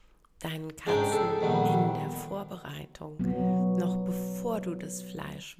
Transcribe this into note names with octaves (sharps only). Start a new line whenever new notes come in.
G#2 C#3 D4 D#4 G#4 G5
A4
A#1 D#3 G3 B3
F#3 B3